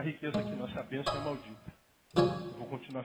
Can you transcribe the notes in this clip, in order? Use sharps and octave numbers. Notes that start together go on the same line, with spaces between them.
G#3
C#5 D#5 E5 G#5 B5
C#3 F3 G3 C#5 G#5 C#6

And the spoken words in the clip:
riqueza aqui, nossa bênção é maldita. Eu vou continuar